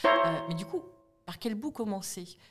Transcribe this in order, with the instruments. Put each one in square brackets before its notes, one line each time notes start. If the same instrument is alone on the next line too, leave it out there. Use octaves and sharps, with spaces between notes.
[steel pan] E4 C5 C#5 A#5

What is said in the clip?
Euh, mais du coup, par quel bout commencer?